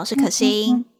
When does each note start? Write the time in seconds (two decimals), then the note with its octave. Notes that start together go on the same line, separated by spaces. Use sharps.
0.15 C#4
0.40 C4
0.66 B3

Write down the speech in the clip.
我是可心，